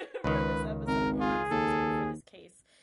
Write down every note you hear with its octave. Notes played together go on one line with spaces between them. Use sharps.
C#2 D#3 B4
G#1 A#4
F4 G#4
D#2 A4